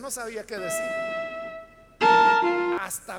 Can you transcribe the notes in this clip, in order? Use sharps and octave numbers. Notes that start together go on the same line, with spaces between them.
E5
A#4 A5
F4